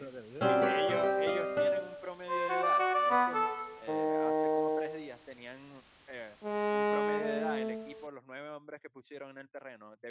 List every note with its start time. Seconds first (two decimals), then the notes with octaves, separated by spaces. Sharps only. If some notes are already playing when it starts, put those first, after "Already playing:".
0.41 F#3 G3 C4 C#4
0.62 G4 B4 C#5 D5
0.89 G3 C4
1.03 G4
1.27 D#5 F5
1.57 D4
2.28 C5
2.49 F#4
2.63 D5
2.79 F#4
2.95 D5
3.10 B3
3.34 A4
3.88 D#3
6.44 G#3
7.21 A3